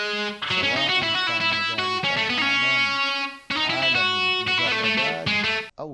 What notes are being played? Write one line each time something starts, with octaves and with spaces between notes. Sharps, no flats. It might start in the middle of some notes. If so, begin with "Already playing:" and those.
Already playing: G#3
F#3
C#4
D#4
F#4
E4
F#4
E4
E4
E4
F#4
C#4
A3
B3
D#4
C#4
C#4
D#4
E4
E4
F#4
F#4
E4
B3
A3
A3
A3
G#3
A3